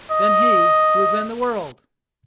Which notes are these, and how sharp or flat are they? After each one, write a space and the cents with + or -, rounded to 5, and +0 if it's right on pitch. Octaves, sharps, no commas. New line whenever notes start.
D#5 +0